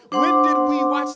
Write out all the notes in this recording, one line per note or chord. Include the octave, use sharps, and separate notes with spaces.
D4 C5 F#5 C6 D6